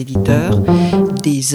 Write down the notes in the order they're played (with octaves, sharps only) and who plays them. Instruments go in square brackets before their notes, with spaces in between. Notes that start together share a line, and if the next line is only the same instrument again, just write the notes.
[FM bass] G2
A#2
G#2
G2
F3
G3